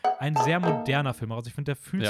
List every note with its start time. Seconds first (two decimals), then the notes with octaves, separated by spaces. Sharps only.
0.04 F#5
0.36 D5 A5
0.63 D#3 A#3 A4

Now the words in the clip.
ein sehr moderner Film. Also ich finde, der fühlt Ja.